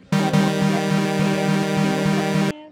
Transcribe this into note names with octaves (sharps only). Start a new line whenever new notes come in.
D#3 G3
D#3 G3